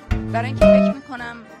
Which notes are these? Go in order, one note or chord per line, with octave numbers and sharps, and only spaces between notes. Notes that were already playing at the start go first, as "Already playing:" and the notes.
A2
G3 D#5 E5